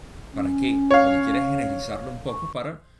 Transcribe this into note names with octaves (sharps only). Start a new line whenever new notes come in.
C#4
C#5 F5
C#6